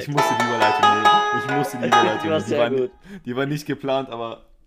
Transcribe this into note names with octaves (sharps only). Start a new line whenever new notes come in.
E3 A4
A4
G#3 B3 A4
G#4
E3 G#4
G#3 B3
D#3 G#4